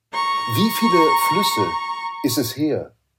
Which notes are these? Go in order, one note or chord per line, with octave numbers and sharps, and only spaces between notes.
A#5 C#6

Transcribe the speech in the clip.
Wie viele Flüsse ist es her,